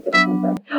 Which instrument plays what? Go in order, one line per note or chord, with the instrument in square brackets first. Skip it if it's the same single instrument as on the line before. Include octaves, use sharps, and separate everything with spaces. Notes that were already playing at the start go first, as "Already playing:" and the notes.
[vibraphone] F#3 B3 D4 [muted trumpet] E5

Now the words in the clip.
till exempel.